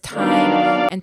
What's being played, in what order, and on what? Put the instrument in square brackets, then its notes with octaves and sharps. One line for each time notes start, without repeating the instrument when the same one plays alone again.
[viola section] D#3 F#3 B3 D4 D5 F5